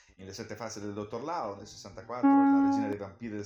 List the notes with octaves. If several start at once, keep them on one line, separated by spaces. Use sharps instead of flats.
C#4